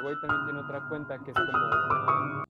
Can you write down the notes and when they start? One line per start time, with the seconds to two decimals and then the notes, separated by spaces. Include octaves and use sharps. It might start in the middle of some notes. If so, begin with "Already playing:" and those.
Already playing: E6 F#6
0.29 D#6 F6
1.36 E6 F#6
1.54 D#6 F6
1.72 D#6 F6
1.90 D6 E6
2.08 C#6 D#6